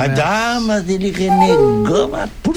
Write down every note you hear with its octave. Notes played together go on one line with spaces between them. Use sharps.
G5
A5
A#4
G#4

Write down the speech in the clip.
né? Ah, mas ele renegou, mas por